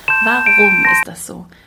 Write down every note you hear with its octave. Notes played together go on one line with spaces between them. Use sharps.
A5 C6 G6 E7
D7
A5 C6 A#6